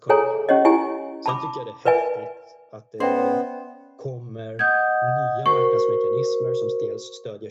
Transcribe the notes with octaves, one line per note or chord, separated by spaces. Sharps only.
G#4 A4 C#5 G#5 A#5
C#4 G4 C#5 D#5
E4 G4 G#5
A5 B5 D6
A#4 B4 D5 E5 G#5
B3 C#4 C5 D5 E5 G5
D#5 F#5 D#6 G6 G#6
F#4 A#4 C5 C#6